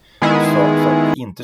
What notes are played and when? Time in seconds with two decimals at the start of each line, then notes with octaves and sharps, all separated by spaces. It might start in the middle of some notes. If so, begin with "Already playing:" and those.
0.22 D#3 G#3 B3 E4 G#4